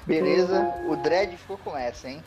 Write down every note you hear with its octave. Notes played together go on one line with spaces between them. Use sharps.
F#3 C5 C#5
F4 G#5